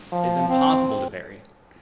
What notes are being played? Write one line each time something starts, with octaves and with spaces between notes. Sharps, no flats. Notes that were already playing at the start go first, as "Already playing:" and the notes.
F3
C4